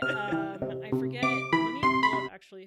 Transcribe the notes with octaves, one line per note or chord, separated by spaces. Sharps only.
C3 F6
E3
C3
C3
C3 D6
E3 B5
C3 C6
B5
C3